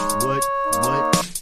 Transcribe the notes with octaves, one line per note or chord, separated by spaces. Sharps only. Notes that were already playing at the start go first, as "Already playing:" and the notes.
Already playing: G#3 D#4 C#5
A#3 D#4